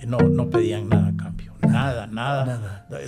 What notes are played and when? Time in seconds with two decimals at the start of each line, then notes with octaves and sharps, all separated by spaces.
0.19 F#2 D#3 F#3 B3 A#4
0.54 F4
0.92 G2 E3 G#3
1.63 D3 F3 A3